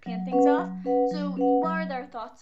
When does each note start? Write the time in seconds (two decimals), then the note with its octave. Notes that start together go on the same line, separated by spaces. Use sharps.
0.06 F#3
0.32 C#4 B4 F#5
0.58 F#3
0.85 C#4 B4 F#5
1.11 F#3
1.37 C#4 B4 F#5
1.63 F#3